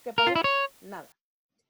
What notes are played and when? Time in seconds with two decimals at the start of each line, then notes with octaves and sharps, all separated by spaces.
0.18 A#4
0.27 F4
0.36 E4
0.44 C#5